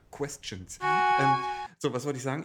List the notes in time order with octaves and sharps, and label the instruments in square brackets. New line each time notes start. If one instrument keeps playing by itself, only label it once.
[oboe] F#4 [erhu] G#5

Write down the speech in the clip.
questions. Ähm, so, was wollte ich sagen?